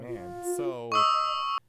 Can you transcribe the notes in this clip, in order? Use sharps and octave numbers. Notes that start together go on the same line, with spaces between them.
F4
D#5 C#6 D#6 E6